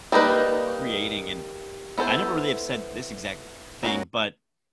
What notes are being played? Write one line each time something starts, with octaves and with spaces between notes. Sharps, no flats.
G3 A#3 D#4 F#4 B4
B3 E4 A4 C5
A#3 C#4 F#4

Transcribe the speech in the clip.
creating. And I never really have said this exact thing, but